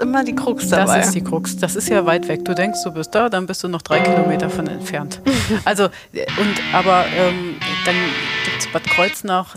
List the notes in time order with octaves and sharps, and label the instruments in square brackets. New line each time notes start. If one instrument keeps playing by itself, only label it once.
[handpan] D4
C4
F#3
C4
F4
F5
[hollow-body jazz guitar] F#3 G3 F#4 A4 C5 F5
[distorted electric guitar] D#2
F#3
B2 A3
D#4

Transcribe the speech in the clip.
immer die Krux dabei. Das ist die Krux. Das ist ja weit weg. Du denkst, du bist da, dann bist du noch drei Kilometer von entfernt. also, und aber ähm, dann gibt es Bad Kreuznach,